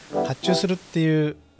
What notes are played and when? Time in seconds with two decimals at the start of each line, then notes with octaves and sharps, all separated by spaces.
0.10 E2 D3 G3 B3 E4
0.44 E3 B3 E4 G4 B4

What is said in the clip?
発注するっていう